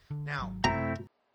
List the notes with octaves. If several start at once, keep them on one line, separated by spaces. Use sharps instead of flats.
D3
G#1 F#3
F#2 C3 A3 C4 E4 A#5